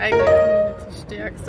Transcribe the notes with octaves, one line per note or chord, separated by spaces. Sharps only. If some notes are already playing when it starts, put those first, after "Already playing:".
A#4
C#5
D#5